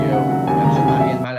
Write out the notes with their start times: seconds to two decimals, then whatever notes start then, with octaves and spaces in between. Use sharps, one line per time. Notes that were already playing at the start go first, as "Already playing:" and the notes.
Already playing: D#2 C#3 F#3 E5
0.12 D#2 F#5
0.29 F#3 F#5
0.47 D#2 G#5
0.64 C#3 A#5
0.76 G#5
0.82 D#2
0.88 G#5
1.00 F#3 E5